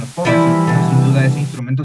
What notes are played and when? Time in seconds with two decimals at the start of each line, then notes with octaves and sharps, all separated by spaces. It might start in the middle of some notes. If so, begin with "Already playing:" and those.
0.25 E3 F3 G3 E4 D5
0.67 B2 D3